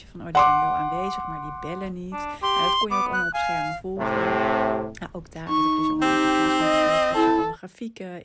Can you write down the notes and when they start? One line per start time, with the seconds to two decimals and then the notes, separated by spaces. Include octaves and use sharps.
0.35 F#5 C6 D6
2.13 D4
2.43 G4 C6
2.91 B3 D6
3.13 F#6
3.34 F5 G#5
3.99 A2 C3
5.48 D#4 C#6
6.02 C4 G4
6.62 D#5
7.16 E4 A4